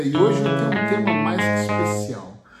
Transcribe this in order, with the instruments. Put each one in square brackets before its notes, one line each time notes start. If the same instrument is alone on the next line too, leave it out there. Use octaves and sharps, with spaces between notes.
[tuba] C#3 [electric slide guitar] E3
[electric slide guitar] E3
F#3
[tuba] A2 [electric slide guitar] G#3
[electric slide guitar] A3
[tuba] G#2 [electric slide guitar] G#3
[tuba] G#2 [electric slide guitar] G#3